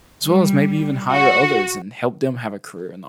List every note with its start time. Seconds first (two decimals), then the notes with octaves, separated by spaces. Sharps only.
0.25 G3
1.10 F#4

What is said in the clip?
as well as maybe even hire others and help them have a career in the